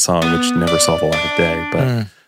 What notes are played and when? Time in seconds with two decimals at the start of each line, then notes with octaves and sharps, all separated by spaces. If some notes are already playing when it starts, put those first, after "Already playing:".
0.22 B3
0.67 D5
1.12 D4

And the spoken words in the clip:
song, which never saw the light of day. But Mm.